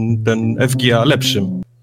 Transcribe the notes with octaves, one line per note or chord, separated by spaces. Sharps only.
A2
D4
D4
C3
C4
C3
C3
C4
F#3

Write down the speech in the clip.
ten FGA lepszym.